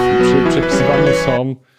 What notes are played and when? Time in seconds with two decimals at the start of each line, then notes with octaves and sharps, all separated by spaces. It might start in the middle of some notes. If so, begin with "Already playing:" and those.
Already playing: B2 F#4
0.19 F#3 B3
0.45 E3 E4
0.63 B4
0.72 G3 C#4
0.80 C#5
0.93 E3 B4
1.07 C#5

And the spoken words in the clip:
przy przepisywaniu są